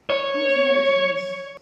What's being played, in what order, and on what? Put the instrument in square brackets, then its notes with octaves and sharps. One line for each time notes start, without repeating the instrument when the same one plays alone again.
[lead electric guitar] C#5